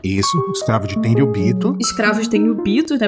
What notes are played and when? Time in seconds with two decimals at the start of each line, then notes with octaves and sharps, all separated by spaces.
0.23 C#6
0.38 G4
0.62 D#5
0.96 A3
1.15 G#4
1.40 F#3
1.84 E6
2.06 A#3
2.36 D#4
2.58 F4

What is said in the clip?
Isso, escravo de Tenryubito. Escravos têm o bito, né?